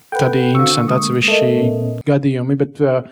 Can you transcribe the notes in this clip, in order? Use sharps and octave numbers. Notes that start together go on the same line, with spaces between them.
A4 B4 F#5 G5
D3 C4 F#4 F5 C#6 E6
G#3 A#3 D#6
A3 A4 A#4 D#5
A#2 B3 C#4